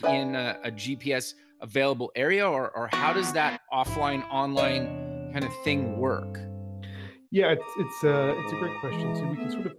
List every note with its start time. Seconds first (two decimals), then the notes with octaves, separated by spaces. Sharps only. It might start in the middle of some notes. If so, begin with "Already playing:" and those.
0.03 D4 B4 E5 G#5
2.93 E2 F3 F#4
3.39 B2 A#3
3.86 A#1 G#2 C3 E4
4.57 E2 C3 D4 C#5 D#5
5.42 C4
5.66 G2 A4
7.59 A#5 D6 D#6
8.02 A2
8.42 G#2
8.89 E3 G#3
9.36 A3 B3 G#4 E5